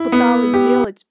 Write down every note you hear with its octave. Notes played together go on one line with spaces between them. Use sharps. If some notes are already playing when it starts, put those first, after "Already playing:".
Already playing: E4
B3
G4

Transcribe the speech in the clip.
пыталась сделать